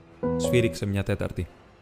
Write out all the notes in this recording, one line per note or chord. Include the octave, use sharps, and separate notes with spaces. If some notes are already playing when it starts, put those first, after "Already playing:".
E2 B4
C#5